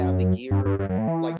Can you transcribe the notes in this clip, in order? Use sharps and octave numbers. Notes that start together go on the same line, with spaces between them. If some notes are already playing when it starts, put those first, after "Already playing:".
Already playing: F#2
G2
G2
G2
F#2
A2
E3